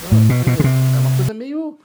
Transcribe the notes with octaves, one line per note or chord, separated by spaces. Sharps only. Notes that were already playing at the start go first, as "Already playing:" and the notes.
A2
B2
B2
D3
C3